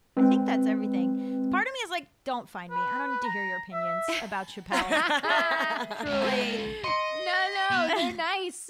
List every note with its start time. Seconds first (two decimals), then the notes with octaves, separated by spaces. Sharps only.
0.17 G#3 C4 B4
2.71 B4
3.24 A#5
3.73 E5
5.24 G#4 E5
6.06 C#2
6.84 D#5 C6 C#7
7.71 B3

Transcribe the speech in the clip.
I think that's everything. Part of me is like, don't find me. I don't need to hear your opinions about Chappelle. Truly, No, no, they're nice.